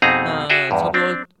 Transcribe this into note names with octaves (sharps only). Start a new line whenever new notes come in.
F2 B2 C4 D#4 G#4 A#5
F#4 G#4 E5 G5
E2 G2
C4 D4